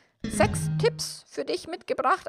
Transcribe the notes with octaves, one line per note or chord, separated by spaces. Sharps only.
A3
G#3
F#2
D#3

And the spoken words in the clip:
sechs Tipps für dich mitgebracht.